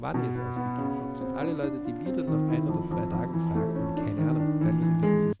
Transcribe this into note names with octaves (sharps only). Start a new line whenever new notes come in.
B2
B3
B3
C#3
C#3
C4
D4
D4
F4
C4
D#3
E4
F2
F2
F2
E3
A3
C#4
D4
D#3
D4
E3
E3
G#3